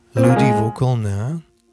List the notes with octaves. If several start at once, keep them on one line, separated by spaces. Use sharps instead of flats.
C4
A#2
A#3
G#3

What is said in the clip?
ľudí vokol mňa